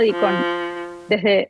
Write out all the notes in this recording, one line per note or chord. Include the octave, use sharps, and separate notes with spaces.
F3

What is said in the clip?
y con desde,